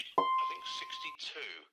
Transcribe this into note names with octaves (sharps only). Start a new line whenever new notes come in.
C6